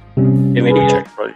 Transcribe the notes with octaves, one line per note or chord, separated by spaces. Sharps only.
C3 G3 C#4
G#4 B4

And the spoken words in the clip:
Debería.